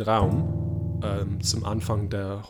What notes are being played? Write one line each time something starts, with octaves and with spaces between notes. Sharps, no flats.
F2 A2 D3 E3